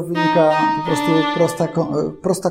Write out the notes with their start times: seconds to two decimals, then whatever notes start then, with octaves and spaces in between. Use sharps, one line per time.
0.15 D#4
0.51 D#4
0.87 D4